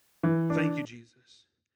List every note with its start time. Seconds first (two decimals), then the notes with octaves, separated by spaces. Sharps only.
0.23 E3
0.50 D4